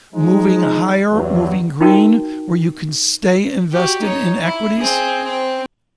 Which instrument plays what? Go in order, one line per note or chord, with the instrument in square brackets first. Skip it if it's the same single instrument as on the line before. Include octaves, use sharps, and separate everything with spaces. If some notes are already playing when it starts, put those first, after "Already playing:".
[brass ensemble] F3 G#3 D#4
E2 G2 F#3
[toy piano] D#4 F#4 A#4 G5 A5
[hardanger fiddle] F#4 G4
D#4 C#5
E4
C4 G#4
C4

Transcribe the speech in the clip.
moving higher, moving green, where you can stay invested in equities?